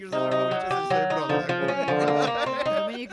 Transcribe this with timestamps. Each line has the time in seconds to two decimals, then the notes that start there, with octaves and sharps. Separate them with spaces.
0.12 C3 D#4
0.31 D#4
0.51 F#3
0.71 G4
0.90 F#3
1.10 D#4
1.29 D3 F3
1.49 F3
1.58 C#3
1.68 C#4
1.88 D3 F3
2.08 A#3
2.27 A#3
2.46 C4
2.66 D#4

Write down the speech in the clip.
już zaczął w ogóle czesać sobie brodę, tak? Dominik